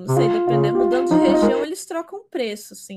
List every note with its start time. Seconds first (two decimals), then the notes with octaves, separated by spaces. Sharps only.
0.09 C3
0.16 C#3 F4
0.47 C#3 F4
0.75 G4
0.79 F4
1.11 F3 D#4
1.22 F4
1.27 G3
1.32 D#5
1.42 G#3 A#4